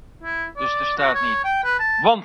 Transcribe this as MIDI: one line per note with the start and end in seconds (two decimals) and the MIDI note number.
0.23 0.46 64
0.57 0.97 74
0.98 1.14 66
1.14 1.39 73
1.44 1.64 79
1.64 1.75 71
1.79 2.03 81